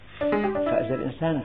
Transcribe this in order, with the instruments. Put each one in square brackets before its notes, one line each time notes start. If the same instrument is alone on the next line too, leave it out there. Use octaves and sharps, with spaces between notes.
[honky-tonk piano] D4
G#3
G4
D4
E4